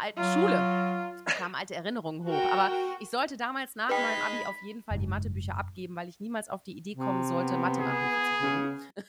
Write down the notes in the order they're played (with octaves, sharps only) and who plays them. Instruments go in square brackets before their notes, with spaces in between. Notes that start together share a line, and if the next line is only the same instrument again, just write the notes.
[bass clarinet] F#3 [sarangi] F4
[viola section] F#4 [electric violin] A#4 G5
[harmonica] G#3 D#4 [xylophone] B4 G5 [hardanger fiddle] B5
[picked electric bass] F#1 G#2
[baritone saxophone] C3
[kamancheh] B3
[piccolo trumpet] G#4
[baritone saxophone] C#3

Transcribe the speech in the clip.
alten Schule kamen alte Erinnerungen hoch. Aber ich sollte damals nach meinem Abi auf jeden Fall die Mathebücher abgeben, weil ich niemals auf die Idee kommen sollte, Mathe-Nachhilfe zu geben.